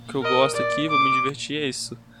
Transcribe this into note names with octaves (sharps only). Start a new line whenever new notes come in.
A#4 D#5
D5
D6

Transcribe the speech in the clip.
que eu gosto aqui, vou me divertir, é isso.